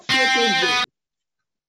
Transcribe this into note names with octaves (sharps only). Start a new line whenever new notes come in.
C4
B3